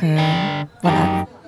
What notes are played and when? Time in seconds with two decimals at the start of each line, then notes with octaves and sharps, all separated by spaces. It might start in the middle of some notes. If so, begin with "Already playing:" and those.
0.18 D3 D5 G5
0.85 F#2 D#4 G4 A5